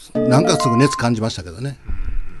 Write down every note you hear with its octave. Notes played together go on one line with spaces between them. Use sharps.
A#3 D4 A4 D#5
D#5
F5
C6